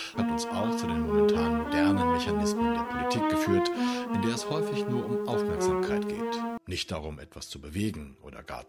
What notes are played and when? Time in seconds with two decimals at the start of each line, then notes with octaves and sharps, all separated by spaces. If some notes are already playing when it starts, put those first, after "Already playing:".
0.16 A#3
1.07 G#3
1.36 A#3
1.66 D4
1.97 B3
2.27 G#3
2.57 A#3
2.87 B3
3.18 D#4
3.47 F4
3.77 B3
4.07 A#3
4.37 G#3
5.28 G#3
5.58 F#3
5.88 G#3
6.18 A#3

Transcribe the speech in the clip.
hat uns auch zu den momentan modernen Mechanismen der Politik geführt, in der es häufig nur um Aufmerksamkeit geht, nicht darum, etwas zu bewegen oder gar